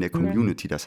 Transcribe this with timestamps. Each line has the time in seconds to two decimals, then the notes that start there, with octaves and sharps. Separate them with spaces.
0.14 E3
0.24 G3
0.33 A2